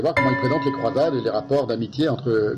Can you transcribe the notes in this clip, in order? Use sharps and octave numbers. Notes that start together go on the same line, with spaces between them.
C#4 B5 A6 C7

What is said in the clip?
voir comment ils présentent les croisades et les rapports d'amitié entre